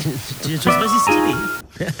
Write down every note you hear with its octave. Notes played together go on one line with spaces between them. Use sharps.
B3 D5 E5
C#6 E6
D#4 F4 G#4 G#5 A#5
F6